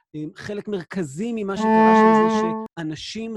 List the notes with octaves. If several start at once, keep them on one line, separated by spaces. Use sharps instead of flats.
A3